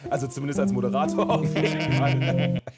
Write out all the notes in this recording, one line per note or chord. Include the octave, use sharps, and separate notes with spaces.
F4
G3
E4
D#3
D#4
C3
F3